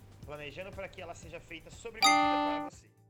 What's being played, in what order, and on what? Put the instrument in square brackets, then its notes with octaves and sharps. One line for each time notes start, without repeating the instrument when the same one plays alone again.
[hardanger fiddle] D4 [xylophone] G5 D#6 C7